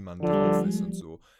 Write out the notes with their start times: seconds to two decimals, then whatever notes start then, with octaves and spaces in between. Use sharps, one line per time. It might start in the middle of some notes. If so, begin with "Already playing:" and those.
0.22 D3 F3
0.33 G3
0.44 F3